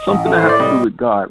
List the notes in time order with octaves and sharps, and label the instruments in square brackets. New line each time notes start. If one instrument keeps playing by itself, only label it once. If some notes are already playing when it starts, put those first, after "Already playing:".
Already playing: [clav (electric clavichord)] D#5
A1
A3
A2 C5
D5
G3 D#5